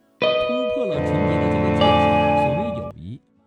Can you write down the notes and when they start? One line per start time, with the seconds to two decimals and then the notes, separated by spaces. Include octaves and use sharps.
0.22 B4 D#5
0.93 F2 A2 D3
1.81 D5 G#5